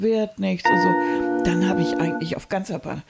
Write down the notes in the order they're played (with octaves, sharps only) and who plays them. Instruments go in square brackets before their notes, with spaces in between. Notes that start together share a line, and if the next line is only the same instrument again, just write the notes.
[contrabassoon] A#2 [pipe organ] A#3 D4 B4 [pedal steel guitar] A#5